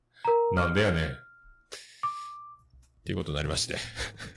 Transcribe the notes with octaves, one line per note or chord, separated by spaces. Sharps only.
A#4 A#5
F6
D6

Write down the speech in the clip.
なんでやねん。っていうことになりまして。